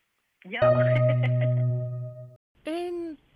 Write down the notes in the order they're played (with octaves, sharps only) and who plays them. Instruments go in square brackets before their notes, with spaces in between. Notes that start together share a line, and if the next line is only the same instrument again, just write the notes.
[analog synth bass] B2 [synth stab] D#5